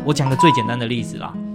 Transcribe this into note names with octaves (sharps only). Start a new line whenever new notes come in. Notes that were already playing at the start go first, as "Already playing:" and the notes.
A#5
B5
A#5